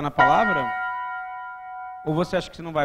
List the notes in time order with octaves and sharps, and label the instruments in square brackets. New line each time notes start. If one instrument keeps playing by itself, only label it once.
[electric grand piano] F#5 B5 F6 A#6